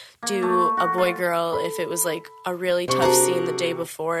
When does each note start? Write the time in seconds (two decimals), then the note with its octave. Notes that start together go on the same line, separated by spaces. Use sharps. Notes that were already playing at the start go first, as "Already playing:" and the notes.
0.23 A#3
0.42 A3
0.77 F#4
0.98 F4
1.52 A4 B5
2.88 C3 D4 C5 C#6
3.02 F#4 G#4 A#4 A5 A#5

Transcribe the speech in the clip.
do a boy girl if it was like a really tough scene the day before